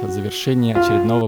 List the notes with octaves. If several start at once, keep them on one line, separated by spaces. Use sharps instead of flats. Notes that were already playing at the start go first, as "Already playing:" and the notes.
Already playing: F#4
F4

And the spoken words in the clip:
завершение очередного